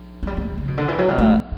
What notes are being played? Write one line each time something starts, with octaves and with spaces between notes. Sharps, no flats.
F#3
G3
B3
C#3
C#3
B2
D3
E3
F#3
G3
A3